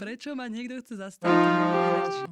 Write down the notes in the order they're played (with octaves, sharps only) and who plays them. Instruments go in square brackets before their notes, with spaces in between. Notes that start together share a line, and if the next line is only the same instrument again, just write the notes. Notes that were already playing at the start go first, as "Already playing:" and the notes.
[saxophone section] F3 [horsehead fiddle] D#4 F4
[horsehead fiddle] G4